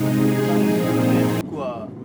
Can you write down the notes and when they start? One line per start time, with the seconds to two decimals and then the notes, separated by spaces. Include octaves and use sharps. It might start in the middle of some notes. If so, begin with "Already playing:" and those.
Already playing: C3 G#3 D#4
0.18 G#4
0.62 A#2 F3 C4 D#4 G#4
1.05 G#4